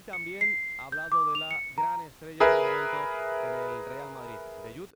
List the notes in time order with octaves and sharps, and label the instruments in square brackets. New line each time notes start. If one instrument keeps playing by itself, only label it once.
[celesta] C#7
C7
G6
D6
F7
C#7
A#5
[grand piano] G#4 A#4 B4 E5